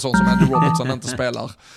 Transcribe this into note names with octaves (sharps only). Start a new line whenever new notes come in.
A#1 F#3 G#3 A#5 F6 G6
E3 A5 D6 D#6